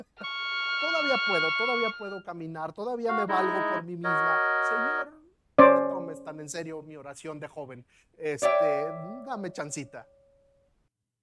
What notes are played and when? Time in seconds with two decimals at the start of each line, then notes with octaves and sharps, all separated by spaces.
0.23 C#6 F6
3.08 F#4 F5
3.29 G#3 D#4 E4 D#5
4.04 F#4 A#4 C#5 D#5
5.58 C#4 C5 D5
8.42 C#5 D5 E5 G5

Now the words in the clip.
todavía puedo, todavía puedo caminar, todavía me valgo por mí misma. Señor, no te tomes tan en serio mi oración de joven. Este, dame chancita.